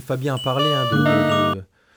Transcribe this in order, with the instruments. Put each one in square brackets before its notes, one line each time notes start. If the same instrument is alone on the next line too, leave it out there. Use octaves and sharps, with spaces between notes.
[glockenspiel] F#7
[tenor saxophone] D5
[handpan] D3 A#3 [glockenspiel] D6 F#6
[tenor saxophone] D#4 [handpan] E5
[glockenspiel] D6 F7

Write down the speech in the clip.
Fabien a parlé hein, de, de, de,